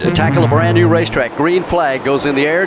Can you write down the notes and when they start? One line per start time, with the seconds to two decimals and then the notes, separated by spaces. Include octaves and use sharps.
0.04 F3
0.16 G#2
0.28 C#3
0.39 A#2
0.51 A2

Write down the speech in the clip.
To tackle a brand new racetrack, green flag goes in the air.